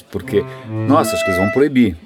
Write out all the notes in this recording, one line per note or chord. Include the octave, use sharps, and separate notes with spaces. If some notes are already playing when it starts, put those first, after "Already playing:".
C3
A2
E5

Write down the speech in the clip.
porque nossa, acho que eles vão proibir.